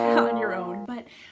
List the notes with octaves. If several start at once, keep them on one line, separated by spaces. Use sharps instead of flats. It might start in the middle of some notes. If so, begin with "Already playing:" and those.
Already playing: A#2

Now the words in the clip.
on your own, but